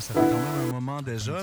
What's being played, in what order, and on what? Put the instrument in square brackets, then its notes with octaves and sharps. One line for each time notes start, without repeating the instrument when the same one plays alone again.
[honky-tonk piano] D3 B3 E4